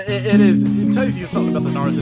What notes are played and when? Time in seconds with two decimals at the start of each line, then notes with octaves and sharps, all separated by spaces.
0.08 B2
0.32 G#3 C#4
0.58 B2
0.83 G#3 C#4
1.08 C3
1.33 F3 A#3 D#4 F#4
1.59 C3
1.84 F3 A#3 D#4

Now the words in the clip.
it, it is. It tells you something about the Naruto